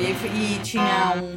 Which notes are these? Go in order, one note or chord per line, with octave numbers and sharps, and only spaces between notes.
A2 G3 F4
F3 B3 C6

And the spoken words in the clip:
e, muito- e tinha um